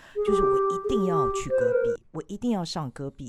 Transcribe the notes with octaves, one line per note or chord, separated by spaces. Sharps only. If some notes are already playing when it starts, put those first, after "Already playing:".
G#4
G4
G#4
G4
C5
B4
A#4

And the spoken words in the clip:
就是我一定要去戈壁，我一定要上戈壁。